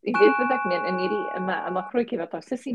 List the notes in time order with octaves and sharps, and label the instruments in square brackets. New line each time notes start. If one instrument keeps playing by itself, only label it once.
[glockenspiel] G#5 C#6 F#6 D7 E7